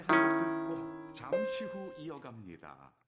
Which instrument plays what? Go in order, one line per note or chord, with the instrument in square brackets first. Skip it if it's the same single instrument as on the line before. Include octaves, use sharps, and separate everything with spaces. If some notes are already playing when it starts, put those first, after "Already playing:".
[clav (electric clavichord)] D#3 C#4 [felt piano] E4
[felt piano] C5